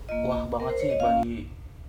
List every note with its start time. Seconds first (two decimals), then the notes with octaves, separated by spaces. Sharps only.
0.09 A#3 F4 D#5
0.60 A#4
0.70 C5
0.80 C#5
0.90 D#5
1.00 A#3 C#4 F4 F5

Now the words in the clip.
wah banget sih bagi